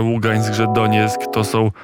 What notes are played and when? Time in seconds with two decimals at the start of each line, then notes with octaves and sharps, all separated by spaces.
0.22 B2 D5 E5
0.52 B3
0.81 B2
1.10 C#3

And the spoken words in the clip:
Ługańsk, że Donieck to są